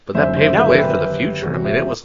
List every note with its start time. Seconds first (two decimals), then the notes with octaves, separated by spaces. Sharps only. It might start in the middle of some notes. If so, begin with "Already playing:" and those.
0.14 G1 F#2 D#3 G3 C5 E5
0.36 C5 E5
0.57 C5 E5
0.78 G4 B4
1.43 E1 E2 C3 F#4
1.64 C5 E5